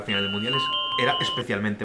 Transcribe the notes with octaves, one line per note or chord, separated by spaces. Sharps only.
F7
F6 F#7
F7
F7
C6 F#7
G7
C6 G7
F#7
F#7